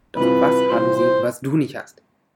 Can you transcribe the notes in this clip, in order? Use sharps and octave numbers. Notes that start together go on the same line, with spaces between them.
C3 E3 G3 C4 F4 B4
C3 E3 G3 C4 F4 C5
C5